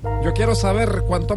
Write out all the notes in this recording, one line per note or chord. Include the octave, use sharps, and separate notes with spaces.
G#1 G#2 A#4 F5 A#5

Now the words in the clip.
Yo quiero saber cuánto